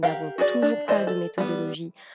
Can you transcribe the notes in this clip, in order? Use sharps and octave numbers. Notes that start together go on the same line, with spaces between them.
G4 A#4 F5 F#5
F#4 G#4 A4 D5
D4
E3 C5 D5 D#5
A4
G3 B3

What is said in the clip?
n'avons toujours pas de méthodologie